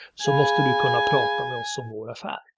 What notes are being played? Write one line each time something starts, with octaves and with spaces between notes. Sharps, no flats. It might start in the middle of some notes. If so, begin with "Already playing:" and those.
G#4 F5 G#5 B5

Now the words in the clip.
så måste du kunna prata med oss om vår affär.